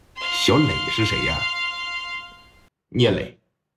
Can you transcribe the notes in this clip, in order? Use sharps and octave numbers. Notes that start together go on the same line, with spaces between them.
F5 C6